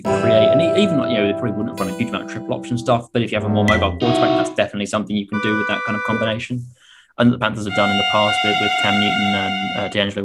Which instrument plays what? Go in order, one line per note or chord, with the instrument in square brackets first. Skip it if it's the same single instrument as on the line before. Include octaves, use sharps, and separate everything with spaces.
[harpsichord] A1 G2 C3 [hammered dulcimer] G3 E4
[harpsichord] B4
[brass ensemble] B1 E2 G3 [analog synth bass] G#2
[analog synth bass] F2 [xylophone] B6
[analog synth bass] C3 [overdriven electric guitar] D#4 F#4 [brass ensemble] E4
[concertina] B4 D6
[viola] F5 F#5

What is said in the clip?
can create, and even like you know they probably wouldn't have run a huge amount of triple option stuff, but if you have a more mobile quarterback, that's definitely something you can do with that kind of combination. And the Panthers have done in the past with with Cam Newton and uh, DeAngelo